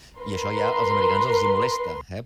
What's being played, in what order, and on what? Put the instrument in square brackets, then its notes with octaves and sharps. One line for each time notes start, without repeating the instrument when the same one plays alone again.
[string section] A#4 B4 C6